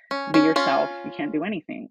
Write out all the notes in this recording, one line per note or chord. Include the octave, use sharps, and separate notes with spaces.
C#4
C#4
C#4 F4